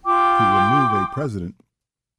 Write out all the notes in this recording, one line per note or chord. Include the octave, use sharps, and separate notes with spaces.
F4 G5 D6